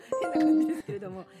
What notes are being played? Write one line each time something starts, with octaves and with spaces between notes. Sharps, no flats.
C5
F5
D#4